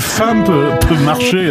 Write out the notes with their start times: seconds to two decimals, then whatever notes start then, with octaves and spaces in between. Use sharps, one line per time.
0.10 A3
0.26 G#2 E4
0.42 E3
0.59 E3
0.75 B3
0.93 B3
1.09 B3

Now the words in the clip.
femme peut, peut marcher